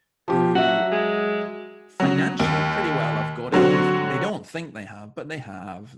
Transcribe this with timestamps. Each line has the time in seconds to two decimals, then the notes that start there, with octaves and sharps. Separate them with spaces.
0.28 F3 G4
0.55 F#3 F#4 E5
0.92 G#3
2.00 C#3 F#3
2.40 D#2
3.52 D3 F#3 C4 F#4